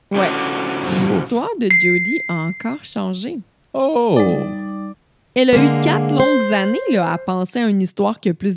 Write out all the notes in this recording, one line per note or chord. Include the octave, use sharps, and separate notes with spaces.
A2 C#3 F3 A3 D4 F#4
C7
G3 D#4 D5
D3 G#3 A#3
C5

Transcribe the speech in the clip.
Ouais, l'histoire de Jodie a encore changé. Oh! Elle a eu quatre longues années là, à penser à une histoire qui a plus